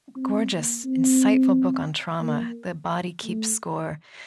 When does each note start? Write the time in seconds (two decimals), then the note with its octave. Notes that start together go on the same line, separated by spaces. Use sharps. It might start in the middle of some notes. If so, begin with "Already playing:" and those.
0.16 C4
0.49 A#3
0.85 C4
2.20 A#3
3.24 A3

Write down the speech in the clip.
gorgeous, insightful book on trauma, The Body Keeps Score.